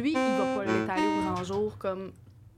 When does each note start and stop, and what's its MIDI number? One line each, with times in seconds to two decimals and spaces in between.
0.15 0.58 60
0.66 0.84 45
0.97 1.31 63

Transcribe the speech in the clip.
lui, il va pas l'étaler au grand jour comme